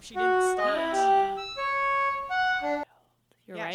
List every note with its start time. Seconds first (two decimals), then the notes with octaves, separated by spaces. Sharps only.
0.16 F#4
0.58 D#5
0.75 E4
0.93 G4
1.37 E6
1.57 C#5
2.30 F#5
2.63 D4